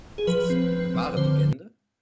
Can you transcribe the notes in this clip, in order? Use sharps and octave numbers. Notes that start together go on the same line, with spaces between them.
G#4
F3 B4
C4
C4
F3
D3 C5